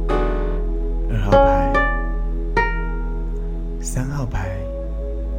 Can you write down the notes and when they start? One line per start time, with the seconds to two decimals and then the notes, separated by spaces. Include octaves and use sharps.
0.09 B1 D4 F#4 G#4 A4 D#6
1.32 C#4
1.74 D5
2.57 A#4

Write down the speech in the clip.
二号牌、三号牌、